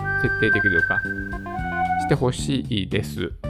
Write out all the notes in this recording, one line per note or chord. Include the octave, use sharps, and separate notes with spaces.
G6
F#5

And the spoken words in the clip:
設定できるとかしてほしいです。